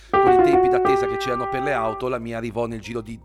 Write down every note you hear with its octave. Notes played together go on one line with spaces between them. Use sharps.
G4
F#4
F4
F#4
G4